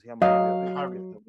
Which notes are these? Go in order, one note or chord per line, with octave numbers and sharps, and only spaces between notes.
F#3 D#5 F5